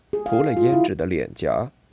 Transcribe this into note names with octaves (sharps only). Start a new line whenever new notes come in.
G#4
F5
G#4
F4
E4